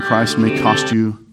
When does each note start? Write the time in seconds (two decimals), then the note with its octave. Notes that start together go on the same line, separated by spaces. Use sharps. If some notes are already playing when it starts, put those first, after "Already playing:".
Already playing: G3
0.09 D2
0.28 D2
0.47 C3
0.65 G3 A4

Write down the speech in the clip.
Christ may cost you